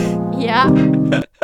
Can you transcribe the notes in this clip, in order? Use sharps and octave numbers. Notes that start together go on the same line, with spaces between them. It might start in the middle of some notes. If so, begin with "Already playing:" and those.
Already playing: A#2 F3 G#3 B3
C3 D#3 G3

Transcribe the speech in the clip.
ja.